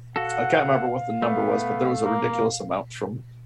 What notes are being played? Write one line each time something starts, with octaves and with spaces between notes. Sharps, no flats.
F#4 A4 F5 F#5
A3 B3
A#3